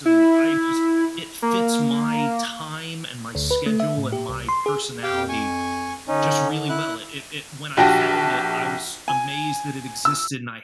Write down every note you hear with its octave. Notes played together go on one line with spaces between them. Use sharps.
E4
A#3
D2
B4
A3
E5
A2
G4
C2
C6
G#4
F2 G4 F5 G5
G#5 C#6
D3 C#4 D#4
E4 F#6
A#1 F#4 G4 G5 A5 A#6
G#5
E6